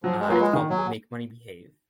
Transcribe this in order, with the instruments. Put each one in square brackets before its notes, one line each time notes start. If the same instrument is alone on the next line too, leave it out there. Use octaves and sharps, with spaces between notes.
[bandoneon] F3 [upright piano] F#3
[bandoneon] G#3
[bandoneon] F#3 [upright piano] A#3 F4 B4
[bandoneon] G#3
[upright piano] D#3
[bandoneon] F#3
[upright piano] G#4